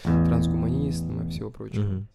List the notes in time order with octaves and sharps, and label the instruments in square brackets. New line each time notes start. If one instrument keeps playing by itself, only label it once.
[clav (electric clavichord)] A1 E2